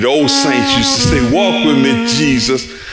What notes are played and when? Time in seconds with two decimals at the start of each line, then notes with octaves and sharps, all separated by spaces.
0.22 C#4
0.98 B3
1.36 A#3